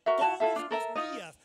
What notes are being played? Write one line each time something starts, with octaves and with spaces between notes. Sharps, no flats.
F#4 A#4 E5
E4 F#4 A5
E4 F4 A4 E5
D4 F4
A4 A#4 E5
D#4 F4 D#5